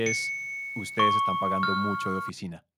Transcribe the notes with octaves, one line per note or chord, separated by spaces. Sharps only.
C#7
C#6
F6